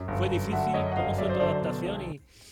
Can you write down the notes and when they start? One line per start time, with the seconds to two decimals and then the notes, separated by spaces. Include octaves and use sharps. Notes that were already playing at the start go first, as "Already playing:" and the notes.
Already playing: F#2
0.08 G1
0.31 F#3
0.52 D3 E5 F#5
0.74 F#2 C#5 D#5
0.92 F#5
0.96 G1 D#5 F5
1.18 F#3 D5 E5
1.29 C5 D5
1.40 D3 C5 D5
1.62 B2
1.85 B1